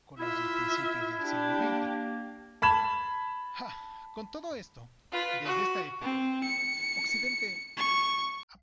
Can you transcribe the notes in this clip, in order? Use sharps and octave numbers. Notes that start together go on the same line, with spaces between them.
E4 F4 E5
D4 G4
A#3
A5 B5 G#6 E7
F4 B4
F#4
C4
C#7
C#6